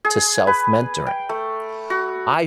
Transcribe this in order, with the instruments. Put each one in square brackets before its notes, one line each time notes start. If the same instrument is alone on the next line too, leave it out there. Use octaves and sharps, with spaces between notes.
[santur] G#4
B4
G5
A3
F#4